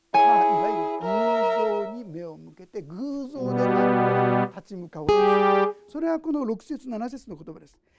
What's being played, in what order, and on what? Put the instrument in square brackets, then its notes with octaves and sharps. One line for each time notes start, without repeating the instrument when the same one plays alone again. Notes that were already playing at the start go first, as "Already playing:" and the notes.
[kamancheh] E4 G#4 [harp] C#5 G#5
[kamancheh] A#4 E5
[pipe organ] B2 G3 B3
[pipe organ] G3 G4 [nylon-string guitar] G#4